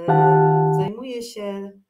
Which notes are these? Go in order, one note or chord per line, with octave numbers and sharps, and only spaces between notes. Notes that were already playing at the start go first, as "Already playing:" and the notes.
D#3 G4 F5 F#5 A5